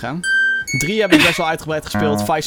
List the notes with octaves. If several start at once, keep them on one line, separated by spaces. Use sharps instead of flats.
G6
C#7
G#2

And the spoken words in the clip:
hè. Drie heb ik best wel uitgebreid gespeeld. Vice